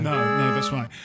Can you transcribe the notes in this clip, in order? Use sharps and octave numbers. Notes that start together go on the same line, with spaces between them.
G#3 G#4 D5 E6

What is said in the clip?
No, no, that's right.